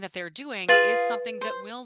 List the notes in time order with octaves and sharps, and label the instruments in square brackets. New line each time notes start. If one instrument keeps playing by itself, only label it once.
[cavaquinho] F4 G#4 F5 [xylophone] B4 A6 F#7
[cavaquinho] C5